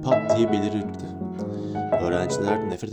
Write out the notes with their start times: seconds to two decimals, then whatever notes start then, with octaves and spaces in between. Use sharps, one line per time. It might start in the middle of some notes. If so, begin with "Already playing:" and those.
Already playing: D#3
0.12 A2 E5
0.30 A2 E5
0.48 G#3 F#5
0.66 G#3
0.84 F#2
1.03 E3
1.21 F#3
1.39 G#2
1.57 D#3
1.75 G#3 F#5
1.92 E2 E5
2.11 C#3 D#5
2.29 G#3 B4
2.47 A2 A4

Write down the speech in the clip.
pat diye belirirdi. Öğrenciler nefret